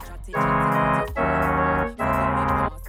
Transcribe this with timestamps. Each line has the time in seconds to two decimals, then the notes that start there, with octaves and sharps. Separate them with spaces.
0.33 C#3 E3 G#3 C4 C#5
0.75 D#5
1.16 D#2 D#3 F#3 C#4 E5
1.58 C#5
1.99 D#2 C#3 G#3 C4 E5